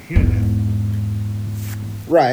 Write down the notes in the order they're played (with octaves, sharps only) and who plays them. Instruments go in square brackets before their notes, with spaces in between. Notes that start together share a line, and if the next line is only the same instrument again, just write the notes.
[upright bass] E2 G#2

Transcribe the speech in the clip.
hinted at. Right,